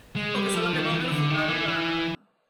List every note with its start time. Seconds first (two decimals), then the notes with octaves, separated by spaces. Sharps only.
0.16 G#3
0.35 G3
0.54 F3
0.73 D#3
0.92 E3
1.11 D3
1.30 D#3
1.48 E3
1.68 E3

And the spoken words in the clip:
Porque son las que más o menos fundaron la,